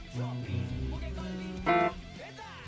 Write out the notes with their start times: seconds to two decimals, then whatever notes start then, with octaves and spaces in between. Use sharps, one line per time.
0.13 B2
0.46 F#2 B2
0.76 C2
1.09 F#3
1.66 E3 A3 F4